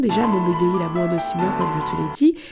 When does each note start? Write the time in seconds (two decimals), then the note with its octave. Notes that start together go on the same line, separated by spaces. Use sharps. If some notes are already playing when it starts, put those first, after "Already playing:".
0.09 A2 E3 A3 D4 A5
0.23 C6
0.30 B5
0.52 B5
0.74 D6
0.95 E5
1.18 G5
1.38 D2 D3 F#3 B3 A5
1.60 C6
1.82 B5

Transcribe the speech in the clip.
Déjà, mon bébé, il a moins de 6 mois, comme je te l'ai dit.